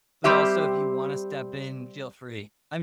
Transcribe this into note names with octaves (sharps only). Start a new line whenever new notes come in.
G3 C4 G4 E5